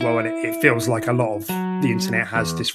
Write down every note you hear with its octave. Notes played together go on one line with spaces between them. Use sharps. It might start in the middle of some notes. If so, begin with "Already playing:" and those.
E4
F#3
E2